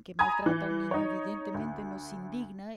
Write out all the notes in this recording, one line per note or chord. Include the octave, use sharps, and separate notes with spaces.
G#5 A#5 B5 D#6 G#6
E3
D#4 C#5
D2